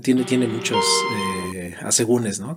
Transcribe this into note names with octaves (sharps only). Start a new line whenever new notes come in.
F#3 G4
A#4 A#5 C6